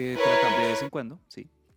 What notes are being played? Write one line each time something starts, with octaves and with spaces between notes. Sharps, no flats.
E4 A#4 B4 C#5